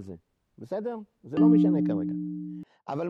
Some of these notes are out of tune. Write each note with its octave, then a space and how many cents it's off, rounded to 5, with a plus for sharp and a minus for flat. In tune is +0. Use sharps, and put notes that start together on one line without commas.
F3 +0 D4 +30